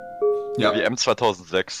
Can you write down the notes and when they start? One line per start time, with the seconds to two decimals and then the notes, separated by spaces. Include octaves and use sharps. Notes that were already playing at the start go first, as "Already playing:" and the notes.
Already playing: C5 F5
0.22 G#4
0.62 E4 D#5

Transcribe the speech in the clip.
Ja, WM 2006.